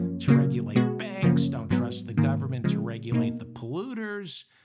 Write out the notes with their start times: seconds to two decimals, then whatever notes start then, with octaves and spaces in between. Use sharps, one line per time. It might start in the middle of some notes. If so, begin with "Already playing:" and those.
Already playing: F#2 F3 A#3 C#4
0.28 C#3 F#3 A#3
0.75 B2 G#3 B3 F#4
1.22 F#2 C#3 F3 A#3 C#4
1.70 G#2 F#3 B3
2.17 G#2 D#3 A#3
2.64 C#3 F3 G#3
3.12 B2 A#3 D#4